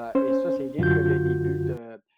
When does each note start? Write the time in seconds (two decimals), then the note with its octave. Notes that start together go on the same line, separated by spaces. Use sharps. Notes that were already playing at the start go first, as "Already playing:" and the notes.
0.15 C#4 C5
0.78 F#2 D3 F4 F#4 G6